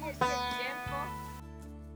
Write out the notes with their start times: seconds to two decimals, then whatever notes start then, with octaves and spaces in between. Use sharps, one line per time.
0.21 B3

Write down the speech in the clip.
por su tiempo.